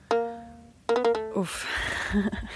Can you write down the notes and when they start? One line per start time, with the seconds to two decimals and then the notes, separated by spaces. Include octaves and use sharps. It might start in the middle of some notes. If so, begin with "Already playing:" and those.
0.11 A#3
0.89 A#3
0.96 B3
1.04 A#3
1.15 A3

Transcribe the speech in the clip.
Uff.